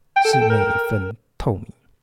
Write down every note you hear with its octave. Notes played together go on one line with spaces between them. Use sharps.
G5
A4
G5
A4
A#4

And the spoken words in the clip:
是那一份透明。